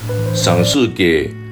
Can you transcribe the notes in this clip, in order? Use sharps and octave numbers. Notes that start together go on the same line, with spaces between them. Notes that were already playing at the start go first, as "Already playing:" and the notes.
Already playing: A2
B4
E3
C5
A2 C5
D5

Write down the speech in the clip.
赏赐给